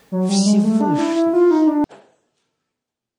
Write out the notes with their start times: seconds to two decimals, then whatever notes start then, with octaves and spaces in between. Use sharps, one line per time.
0.12 F#3
0.29 G3
0.46 G#3
0.64 A3
0.80 D4
0.98 E4
1.16 E4
1.33 F4
1.51 D#4
1.67 D4